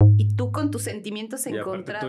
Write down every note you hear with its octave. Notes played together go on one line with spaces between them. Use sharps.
G#2